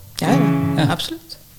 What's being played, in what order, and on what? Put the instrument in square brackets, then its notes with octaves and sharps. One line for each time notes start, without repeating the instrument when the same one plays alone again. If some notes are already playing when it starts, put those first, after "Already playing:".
[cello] C#3 E3